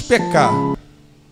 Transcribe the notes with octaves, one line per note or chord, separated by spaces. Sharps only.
F3 A5
G#3
B5
C#3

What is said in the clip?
pecar,